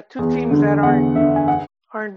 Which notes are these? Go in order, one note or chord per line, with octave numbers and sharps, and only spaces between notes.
E2
D3
E2 F#5
D3 E5
G#5
F#5